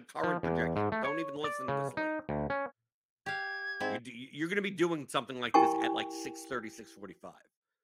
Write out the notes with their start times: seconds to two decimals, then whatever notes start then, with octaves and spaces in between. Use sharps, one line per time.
0.23 F3
0.43 E2
0.76 G#2
0.92 A3
1.04 C#5
1.44 D5
1.68 C#3
1.97 D#4
2.29 D2
2.50 C#4
3.26 G4 F5 G#6
3.80 G#2 C4 E4
5.54 E4 G4 A#4 G5 G#5 C#6